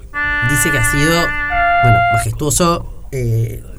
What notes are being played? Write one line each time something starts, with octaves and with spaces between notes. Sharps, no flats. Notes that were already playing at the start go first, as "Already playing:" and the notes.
D4
F5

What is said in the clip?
dice que ha sido, bueno, majestuoso, eh,